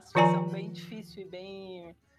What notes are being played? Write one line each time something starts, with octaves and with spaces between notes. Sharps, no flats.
D#3 F3 F4 D5 G#5 A#5